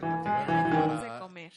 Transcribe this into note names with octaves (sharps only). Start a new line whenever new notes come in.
E3
G#3
E3
E3
D#3